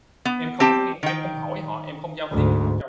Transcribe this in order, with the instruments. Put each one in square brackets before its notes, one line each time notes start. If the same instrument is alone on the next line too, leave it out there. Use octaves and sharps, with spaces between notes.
[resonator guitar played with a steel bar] B3
C4 G4 A5
D#3 G5
[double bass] D2 G#2